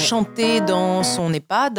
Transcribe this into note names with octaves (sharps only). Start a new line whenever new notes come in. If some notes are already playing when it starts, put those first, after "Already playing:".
Already playing: B2 G#3
D#3 A3 D#4
B2 G#3 B3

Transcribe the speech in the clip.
chanté dans son EHPAD.